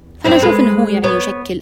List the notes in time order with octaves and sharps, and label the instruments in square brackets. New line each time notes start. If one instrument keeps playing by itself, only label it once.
[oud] F#2 C4 D4
G#3 A4 B4
B3 C#5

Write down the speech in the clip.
فأنا أشوف أنه هو يعني يشكل